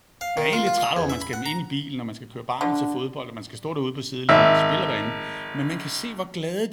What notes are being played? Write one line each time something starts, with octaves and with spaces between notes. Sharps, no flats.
F5
D#3
F4
F4
D#6
E2
E5
B5
F#5
A#5
D3
G#1 E5